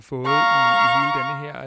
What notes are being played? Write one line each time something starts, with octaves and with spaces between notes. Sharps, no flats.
F5 A#5 C#6